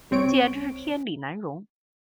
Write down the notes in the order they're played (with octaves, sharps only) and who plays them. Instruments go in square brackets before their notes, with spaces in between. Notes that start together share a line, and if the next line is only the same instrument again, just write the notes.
[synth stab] C2 C4 C#5 D7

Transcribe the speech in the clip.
简直是天理难容。